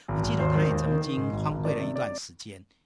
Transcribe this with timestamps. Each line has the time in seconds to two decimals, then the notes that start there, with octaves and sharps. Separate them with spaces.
0.08 G#1
0.23 G#1
0.39 D#2 C5
0.55 D#3
0.70 D#2
0.86 D#3
1.01 D#3
1.17 G#2
1.32 G#1
1.49 G#1
1.64 D#3 D5
1.80 C3
1.96 D5